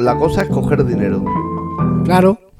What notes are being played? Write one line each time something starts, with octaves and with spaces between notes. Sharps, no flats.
D2 D3 A3 A5
F2 C3 G3 B3
F2 D3 G3 B3
B5
F2 E3 A3 C6
C6
E2 B2 G3 B3 D6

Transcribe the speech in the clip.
la cosa es coger dinero. Claro.